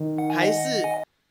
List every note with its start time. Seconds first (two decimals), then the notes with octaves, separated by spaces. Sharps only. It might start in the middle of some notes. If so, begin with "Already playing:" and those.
Already playing: D#3
0.18 F#5
0.30 G#5
0.42 D#5 F#5
0.84 G#5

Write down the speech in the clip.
还是